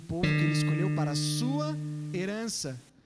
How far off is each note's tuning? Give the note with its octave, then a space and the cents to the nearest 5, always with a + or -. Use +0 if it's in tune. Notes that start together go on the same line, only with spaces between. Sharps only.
D3 +40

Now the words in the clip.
povo que ele escolheu para a sua herança.